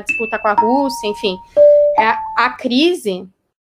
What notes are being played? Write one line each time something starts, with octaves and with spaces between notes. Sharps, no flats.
E7
A#5
D5
A5